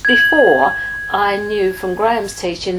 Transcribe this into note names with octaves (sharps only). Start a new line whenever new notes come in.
G#6 F#7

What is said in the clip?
before I knew from Graham's teaching